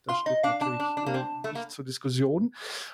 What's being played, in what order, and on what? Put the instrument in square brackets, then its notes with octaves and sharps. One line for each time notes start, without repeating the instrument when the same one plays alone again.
[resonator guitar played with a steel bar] F4 [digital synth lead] C6
[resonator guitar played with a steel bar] D#4 [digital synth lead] D#5
[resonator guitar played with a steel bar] D4 [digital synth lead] F5
[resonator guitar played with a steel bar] D4 [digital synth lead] A5
[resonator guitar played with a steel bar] D4
D4
A#3
C4
A3
A#3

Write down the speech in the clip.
Das steht natürlich äh, nicht zur Diskussion.